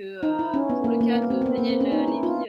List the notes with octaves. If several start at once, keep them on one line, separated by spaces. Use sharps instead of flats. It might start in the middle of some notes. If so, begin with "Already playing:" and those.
D#4
E4
C#4
B3
A#3
A#3
B3
C4
C4
B3
A#3
C4
C#4
D#4
E4
F4